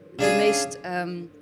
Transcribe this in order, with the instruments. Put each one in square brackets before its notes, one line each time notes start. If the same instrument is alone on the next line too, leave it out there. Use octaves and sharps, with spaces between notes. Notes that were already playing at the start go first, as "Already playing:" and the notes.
[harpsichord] C#3 D4 G#4 D#6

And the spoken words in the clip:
de meest ehm,